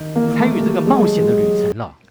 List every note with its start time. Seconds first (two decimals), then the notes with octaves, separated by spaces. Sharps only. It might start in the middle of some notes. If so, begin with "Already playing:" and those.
Already playing: D#3
0.15 E3 A#3
0.40 A3
0.51 G3
0.63 A3
0.86 F#3 G#3
1.21 F#3 G#3